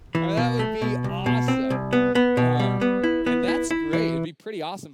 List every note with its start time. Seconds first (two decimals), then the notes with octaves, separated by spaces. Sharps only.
0.15 E3
0.37 B2
0.59 A3
0.82 B2
1.04 C2
1.26 B2
1.48 C4
1.70 C2
1.93 B3
2.15 B3
2.37 B2
2.60 G3
2.81 B3
3.03 E4
3.26 B3
3.48 E4
3.71 E4
3.93 E3